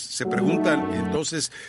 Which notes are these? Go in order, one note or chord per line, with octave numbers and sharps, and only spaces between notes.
F#3 A3
G3
A3
D#4
F#2